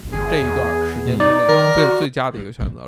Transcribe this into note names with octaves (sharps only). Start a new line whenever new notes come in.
G1 G#4
E2
D#4 D5
D#3 A#4
F#4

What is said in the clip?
这一段时间之内最最佳的一个选择。